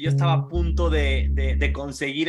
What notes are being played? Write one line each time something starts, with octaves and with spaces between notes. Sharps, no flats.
C#3
C#2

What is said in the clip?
yo estaba a punto de, de, de conseguir